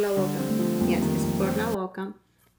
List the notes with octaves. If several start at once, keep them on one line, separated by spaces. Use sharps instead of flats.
D3 G3
C4
A3
F3
F2 G3 A#3
D#3
F2
C4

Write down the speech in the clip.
la boca. Yes, es por la boca